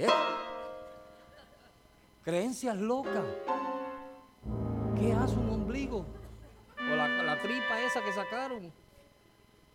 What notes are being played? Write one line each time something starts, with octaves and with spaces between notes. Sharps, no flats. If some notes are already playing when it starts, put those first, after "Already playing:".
A#3 D#4 C5 D#5 E5
G#3 F4 G4 C#5
C4 C#4 C5 F#5 A5 C6
A1 D#2 G#3 A#3
B3 D5
C5 B5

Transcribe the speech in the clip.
eso. Creencias locas. ¿Qué hace un ombligo? O la, la tripa esa que sacaron.